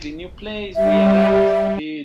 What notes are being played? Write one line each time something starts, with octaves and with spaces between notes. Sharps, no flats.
G3 E5